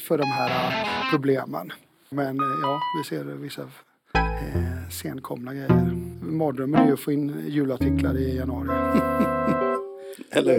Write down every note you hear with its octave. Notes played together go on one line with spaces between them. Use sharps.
G#5
E3 F#3
C3 A3
G#3 B3
C4
D#6
B5
B5
A1 A4 B4 G5 G#5 D#7
F2
E2 B2 F3
E3 A#3 C4
E2 D#3 C#4
B3 C5 E5
G4 C#5